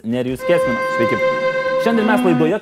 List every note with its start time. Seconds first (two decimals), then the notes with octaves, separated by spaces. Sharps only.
0.41 C5
1.93 B3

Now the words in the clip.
Nerijus Kesminas. Sveiki. Šiandien mes laidoje